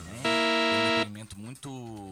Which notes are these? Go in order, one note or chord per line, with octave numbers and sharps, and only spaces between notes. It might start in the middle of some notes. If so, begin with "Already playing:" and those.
A#3 E4